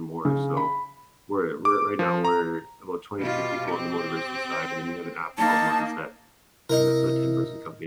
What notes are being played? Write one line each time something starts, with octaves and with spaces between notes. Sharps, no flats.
C#3
B5
D6
F3
A#5
B2 F4 G4
C4
A#3 D#4 A5
C3 D#4 E4 A#4